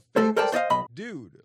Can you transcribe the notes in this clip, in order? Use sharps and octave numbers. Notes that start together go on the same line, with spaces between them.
A3 A4 C5
A4 A#4 C5 D5 G5 A5
C5 D5 D#5 F5
B1 D#5 B5